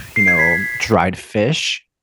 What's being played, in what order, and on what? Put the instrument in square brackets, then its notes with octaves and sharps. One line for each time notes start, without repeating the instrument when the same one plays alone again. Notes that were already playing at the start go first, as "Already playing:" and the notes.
[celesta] C7
G#6
B6